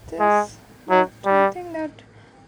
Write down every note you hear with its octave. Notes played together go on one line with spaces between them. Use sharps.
G#3
F#3
G3